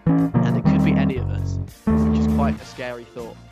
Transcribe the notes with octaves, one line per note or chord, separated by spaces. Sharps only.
E3 C#4
B2 D3 F3 A#3
E2 D#3 G3 C4
F#1
D#2 A3